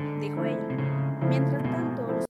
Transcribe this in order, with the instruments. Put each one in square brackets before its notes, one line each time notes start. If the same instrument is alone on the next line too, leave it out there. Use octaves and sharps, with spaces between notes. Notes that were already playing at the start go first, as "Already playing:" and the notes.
Already playing: [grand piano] G#2 [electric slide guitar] D3
[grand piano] F3 A3 C4 E4
[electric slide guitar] C3
[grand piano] G#2 [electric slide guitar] C#3
[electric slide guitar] C#3 [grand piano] F3 A3 C4 E4
[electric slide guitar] A#2
[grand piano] G#2 [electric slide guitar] B2
[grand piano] F3 A3 C4 E4